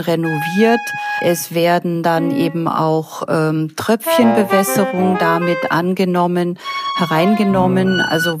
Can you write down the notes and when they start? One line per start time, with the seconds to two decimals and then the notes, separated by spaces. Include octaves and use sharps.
0.24 G#5
2.15 C#4
4.06 E4
4.21 A#2
4.50 G4
4.68 C4
4.97 G#2
5.14 G#4
5.41 C5
6.64 C#6
7.11 F4
7.52 C2
7.92 F#6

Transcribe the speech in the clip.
renoviert. Es werden dann eben auch ähm, Tröpfchenbewässerung damit angenommen, hereingenommen, also